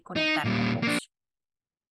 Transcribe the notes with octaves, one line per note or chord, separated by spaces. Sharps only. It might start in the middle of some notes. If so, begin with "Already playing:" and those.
D#4
A#2 G3
A#3 D4